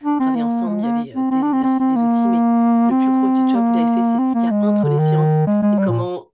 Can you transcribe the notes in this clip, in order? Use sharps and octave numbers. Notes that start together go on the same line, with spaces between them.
D4
C4
A#3
G#3
A#3
C4
C4
D4
C4
C4
C4
A#3
C4
A#3
C4
A#3
G#3
D3
D#3
G#3
G#3
G3
A#2